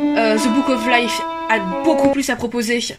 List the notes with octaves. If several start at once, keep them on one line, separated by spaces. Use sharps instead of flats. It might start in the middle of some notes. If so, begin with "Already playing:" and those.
Already playing: D4
E4
E4
C#4